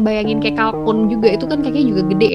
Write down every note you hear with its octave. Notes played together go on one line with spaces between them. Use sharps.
D3
D#3
E3
E3
D#3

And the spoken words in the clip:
bayangin kayak kalkun juga itu kan kakinya juga gede